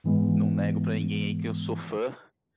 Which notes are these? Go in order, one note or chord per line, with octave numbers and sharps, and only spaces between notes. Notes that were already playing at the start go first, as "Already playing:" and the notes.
G#2 E3 G#3 B3